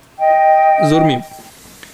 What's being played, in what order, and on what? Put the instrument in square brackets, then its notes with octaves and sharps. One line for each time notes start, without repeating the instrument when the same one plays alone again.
[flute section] D#5 G5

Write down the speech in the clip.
Зурмим.